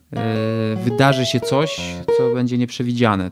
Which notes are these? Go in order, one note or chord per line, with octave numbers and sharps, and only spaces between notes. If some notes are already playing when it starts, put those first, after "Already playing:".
A#3
C#5
F#3
G#4
E5
A#4
C#5
F2
A#4